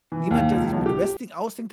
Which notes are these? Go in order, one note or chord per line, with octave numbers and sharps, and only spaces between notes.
E3
D#2
C#2
B1
G4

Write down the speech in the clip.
niemand, der sich mit Wrestling ausdenkt.